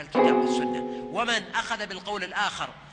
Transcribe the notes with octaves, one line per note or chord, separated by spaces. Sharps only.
B3 C4 F#4 G#4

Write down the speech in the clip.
الكتاب والسنة. ومن أخذ بالقول الآخر